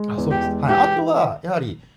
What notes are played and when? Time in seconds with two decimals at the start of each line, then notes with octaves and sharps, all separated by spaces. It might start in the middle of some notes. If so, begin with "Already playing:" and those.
Already playing: G#3
0.18 E2
0.31 G4
0.43 G#3
0.69 E3 G4
0.96 E3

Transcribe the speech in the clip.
あそうなんですね。はい、あとはやはり